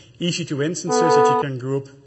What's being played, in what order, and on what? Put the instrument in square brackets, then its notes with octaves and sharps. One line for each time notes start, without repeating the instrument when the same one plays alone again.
[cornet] B3 [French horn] A4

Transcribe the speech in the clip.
EC2 instances that you can group,